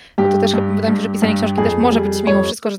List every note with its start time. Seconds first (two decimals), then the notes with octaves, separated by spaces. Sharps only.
0.18 G2 G4
0.54 G2
0.88 G2
1.22 G2
1.58 F2 G#4
1.92 G3
2.27 F2 C#5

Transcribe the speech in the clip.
Bo to też wydaje mi się, że pisanie książki też może być mimo wszystko, że